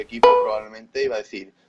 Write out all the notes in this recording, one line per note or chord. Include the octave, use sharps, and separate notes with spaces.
B4